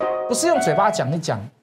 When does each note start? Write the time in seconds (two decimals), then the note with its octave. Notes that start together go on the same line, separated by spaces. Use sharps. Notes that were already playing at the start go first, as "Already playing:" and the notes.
0.01 F#4 C5 D#5
0.43 E5
0.56 F#5